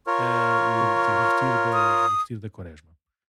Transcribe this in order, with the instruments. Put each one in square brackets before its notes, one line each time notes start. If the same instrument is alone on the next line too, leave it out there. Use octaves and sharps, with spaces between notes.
[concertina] F4 A#4 C#5 [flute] C#6
[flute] D#6